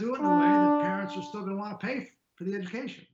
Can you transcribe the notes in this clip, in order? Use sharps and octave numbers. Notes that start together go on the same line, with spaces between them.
D4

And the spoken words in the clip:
do it in a way that parents are still going to want to pay for the education.